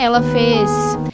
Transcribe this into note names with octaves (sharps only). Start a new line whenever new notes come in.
D#2 D#3 B3 B4
G#4
D#3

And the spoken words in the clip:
Ela fez.